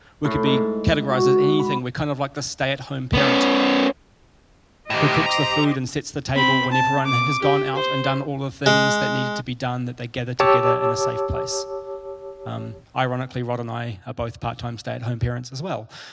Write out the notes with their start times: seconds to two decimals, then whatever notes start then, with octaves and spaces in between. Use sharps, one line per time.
0.25 A2
0.46 G#2
1.10 F#4
1.59 B5
3.14 B3 C#4
4.90 A2 D#3 G4 C5 D#5
5.26 A#5
6.35 C4 B5
6.72 A5
7.06 D6
7.41 G4
7.76 C5
8.66 G#3
10.40 G4 C#5 A5 D6 E6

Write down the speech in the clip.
we could be categorized as anything, we're kind of like the stay at home parent who cooks the food and sets the table when everyone has gone out and done all the things that needed to be done, that they gather together in a safe place. Um, ironically, Rod and I are both part time stay at home parents as well